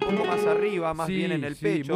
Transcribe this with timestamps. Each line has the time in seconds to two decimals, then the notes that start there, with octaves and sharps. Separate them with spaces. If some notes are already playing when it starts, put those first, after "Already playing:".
0.02 G#4
0.09 G3
0.17 A3
0.24 F#4
0.31 G#4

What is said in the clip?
poco más arriba, más Sí, bien en el sí, pecho.